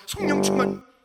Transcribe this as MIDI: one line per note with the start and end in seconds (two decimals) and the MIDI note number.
0.20 0.72 31
0.20 0.71 55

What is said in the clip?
성령 충만